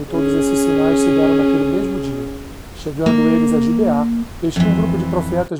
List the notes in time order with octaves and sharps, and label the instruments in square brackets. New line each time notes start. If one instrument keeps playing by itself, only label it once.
[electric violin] C#4 G#4
[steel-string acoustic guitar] A#3
F2 E3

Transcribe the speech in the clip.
e todos esses sinais se deram naquele mesmo dia. Chegando eles a Gibeá, eis que um grupo de profetas